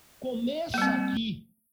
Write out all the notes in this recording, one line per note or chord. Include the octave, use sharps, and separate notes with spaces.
G3 A#3 C4